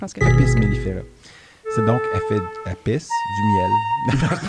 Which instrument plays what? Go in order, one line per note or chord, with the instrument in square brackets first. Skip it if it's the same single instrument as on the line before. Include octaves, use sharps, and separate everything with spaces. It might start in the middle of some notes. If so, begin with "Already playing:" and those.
[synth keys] G#1 E2 B2 G#4 B6
[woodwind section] A4
A#5